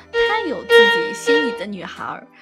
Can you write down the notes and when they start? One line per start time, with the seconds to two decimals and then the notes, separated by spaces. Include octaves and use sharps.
0.14 A#4
0.70 A#4
1.27 A#4